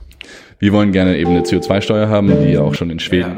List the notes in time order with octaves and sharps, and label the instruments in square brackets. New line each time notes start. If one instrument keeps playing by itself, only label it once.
[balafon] B4
[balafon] F4 G5 [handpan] G4 A4
[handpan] D3 G#3 C#4 [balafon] A4 B4 D5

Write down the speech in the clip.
Wir wollen gerne eben eine CO2-Steuer haben, die ja auch schon in Schweden.